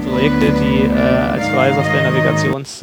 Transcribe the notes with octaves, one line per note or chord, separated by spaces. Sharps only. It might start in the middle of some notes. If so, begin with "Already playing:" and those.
Already playing: D2 D3 F#3 B3 D4
B4
D5
G#2 D#3 F#3 A#3 D#4 F5
D#5